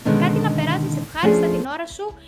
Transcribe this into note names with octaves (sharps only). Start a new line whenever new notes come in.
B2 D3 D#3 G#3 B3 C#4
F3 A3 C#4 D4 G#4